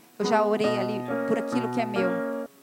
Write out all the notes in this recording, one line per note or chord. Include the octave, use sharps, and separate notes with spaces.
G#3 B3
B2 D#5
A#3 C#4
B2
A#3 C#4